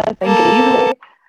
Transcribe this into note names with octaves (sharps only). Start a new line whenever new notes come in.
A#3 A4